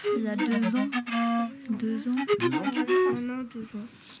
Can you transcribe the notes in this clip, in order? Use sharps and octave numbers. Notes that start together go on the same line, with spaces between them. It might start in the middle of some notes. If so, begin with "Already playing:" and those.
G#4
D#4
G#3
F#3
G#3
B3
B3
A#3
C#4
G#4
F4
D#4
C#4
D#4
F#4